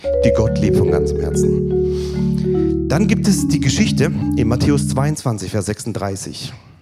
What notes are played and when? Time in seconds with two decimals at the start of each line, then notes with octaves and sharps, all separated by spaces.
0.04 D2 C#5
0.14 B4
0.22 C#5
0.46 D3 F#3 A3
0.65 F#4
0.76 G#4
0.88 D2 A4
1.16 G#4
1.30 D3 F#3 A3 F#4
1.43 G#4
1.71 D2 F#4
2.13 D3 F#3 A3
2.44 F#4
2.55 D2 E4
2.97 D3 F#3 A3
3.32 D4
3.38 E2 C#4
3.80 D3 G#3
4.21 E2 D4
4.63 D3 G#3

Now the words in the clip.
die Gott liebt von ganzem Herzen. Dann gibt es die Geschichte in Matthäus 22, Vers 36.